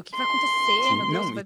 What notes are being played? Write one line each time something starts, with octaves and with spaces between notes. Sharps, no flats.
C6